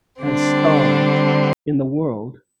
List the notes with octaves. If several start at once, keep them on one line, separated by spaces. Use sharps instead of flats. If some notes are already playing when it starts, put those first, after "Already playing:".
D3 G3 C4 D4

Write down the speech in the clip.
as stars in the world